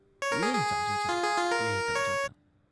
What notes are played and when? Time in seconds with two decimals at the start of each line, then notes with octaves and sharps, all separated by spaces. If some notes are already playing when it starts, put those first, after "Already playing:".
0.22 C#5
0.32 A#4
0.43 G#4
0.53 G#4
1.09 F4
1.23 G#4
1.37 F4
1.51 A#4
1.95 C#5